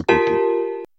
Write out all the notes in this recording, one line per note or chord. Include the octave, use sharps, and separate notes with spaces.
F4 G4 A#4 A5